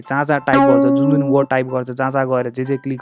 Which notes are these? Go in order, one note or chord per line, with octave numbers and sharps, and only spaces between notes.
C#4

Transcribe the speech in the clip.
जहाँ जहाँ टाइप गर्छ जुन जुन वर्ड टाइप गर्छ जहाँ जहाँ गएर जे जे क्लिक